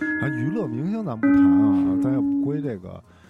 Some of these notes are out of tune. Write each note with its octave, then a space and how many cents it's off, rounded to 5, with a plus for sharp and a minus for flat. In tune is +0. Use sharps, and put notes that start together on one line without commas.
D#4 -5
C#4 +25